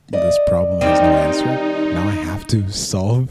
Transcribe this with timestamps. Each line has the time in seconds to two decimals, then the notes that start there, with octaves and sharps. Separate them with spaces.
0.13 D5 D#5
0.81 D#3 G3 C4 D#4